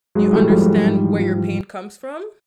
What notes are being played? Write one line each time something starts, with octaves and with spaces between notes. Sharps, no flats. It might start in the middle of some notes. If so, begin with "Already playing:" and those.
G#2 F#3 G#3
E3 G3 A3
G#2 F3 G3
E3
G#2
E3
G#2 F3
E3